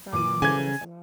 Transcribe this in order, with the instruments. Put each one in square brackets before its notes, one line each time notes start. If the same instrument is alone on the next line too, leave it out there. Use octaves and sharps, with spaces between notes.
[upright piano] A#2 E3 D#7 [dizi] D6
[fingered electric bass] C#3 [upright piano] E3 A4 C5 [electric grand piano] G#5 G#6